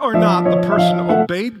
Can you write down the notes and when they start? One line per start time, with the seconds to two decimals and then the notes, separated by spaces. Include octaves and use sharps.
0.14 F3 D5 E5
0.45 F3 C#5 D#5
0.71 E5
0.77 F3 D#5 F5
1.09 A3 E5 F#5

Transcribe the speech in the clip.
or not the person obeyed